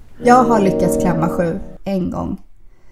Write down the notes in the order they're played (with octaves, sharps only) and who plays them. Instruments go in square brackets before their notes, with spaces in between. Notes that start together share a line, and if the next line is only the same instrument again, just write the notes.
[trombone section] F#2 D#3 F#3 A#3